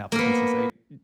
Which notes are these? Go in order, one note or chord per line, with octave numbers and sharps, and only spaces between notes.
A#3 B3 A#4